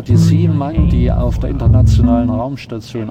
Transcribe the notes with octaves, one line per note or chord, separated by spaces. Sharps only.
G#2 E3
D1 A1 F3
C2 F2 A2
B3